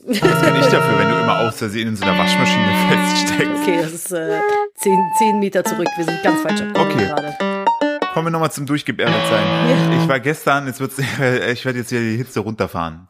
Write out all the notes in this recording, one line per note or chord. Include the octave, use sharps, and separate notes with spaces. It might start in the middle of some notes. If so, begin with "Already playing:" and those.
C#3 E3 A#4 E5 F6
F#3 D4
G#4
A5
A3
G#5
G4
D#4
G#3
G3
G4
G5
G3
A#5
D4
F#4
E3 C#5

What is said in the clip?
Was kann ich dafür, wenn du immer aus Versehen in so einer Waschmaschine feststeckst? Okay, das ist äh, zehn, zehn Meter zurück. Wir sind ganz falsch abgebogen Okay. gerade. Kommen wir nochmal zum Durchgebärbelt Ja. sein. Ja. Ich war gestern, jetzt wird's, ich werde jetzt wieder die Hitze runterfahren.